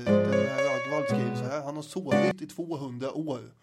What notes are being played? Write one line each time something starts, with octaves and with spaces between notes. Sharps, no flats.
G#2 F3 G#3 D5
C#5
C#5
B2 G#3 B3
C#3 G#3 B3 D4 F#4 D5